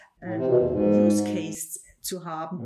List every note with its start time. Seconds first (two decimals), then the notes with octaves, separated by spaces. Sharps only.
0.24 A2
0.36 C3
0.47 B2
0.59 E2
0.70 G#2